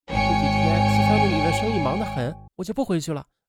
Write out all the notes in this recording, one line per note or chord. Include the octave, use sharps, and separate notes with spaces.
G#1 C#5 G5 G#5 C#7